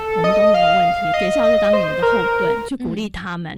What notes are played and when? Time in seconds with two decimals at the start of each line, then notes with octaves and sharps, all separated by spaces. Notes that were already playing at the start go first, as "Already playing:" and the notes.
Already playing: A4
0.24 D#5
0.54 F5
1.14 D#5
1.43 D#5
1.73 C5
2.02 A#4